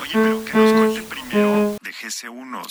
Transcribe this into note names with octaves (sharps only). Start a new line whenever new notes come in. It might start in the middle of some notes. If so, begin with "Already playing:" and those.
A3
A3
G#3